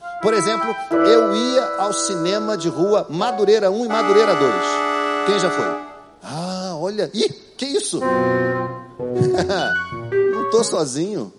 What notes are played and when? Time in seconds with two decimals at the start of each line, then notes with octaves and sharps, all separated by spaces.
0.02 F5
0.21 E4
0.61 G5
0.91 E4 B4 D5
3.19 C#5 F#5
3.90 D4 G#4 E5 F#5
8.01 F#2 B2 C4 F4
8.99 B2
9.15 F#4
9.36 F2
9.59 F#6
9.75 C#6
9.92 A#2
10.12 G4
10.33 C#5
10.58 G#3